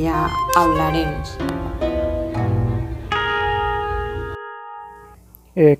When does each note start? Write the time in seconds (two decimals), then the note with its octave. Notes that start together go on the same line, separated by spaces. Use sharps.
0.13 F4
0.27 C6
0.49 C5
0.75 C#5
0.89 G5
1.40 E3 F3 C#4
1.81 F3 B3 E4 D#5
2.34 G2 A#2 F#4 G#5
3.12 G#4 A#4